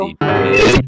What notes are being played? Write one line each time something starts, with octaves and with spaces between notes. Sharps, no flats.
D3
G#2
C3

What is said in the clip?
sí, puede,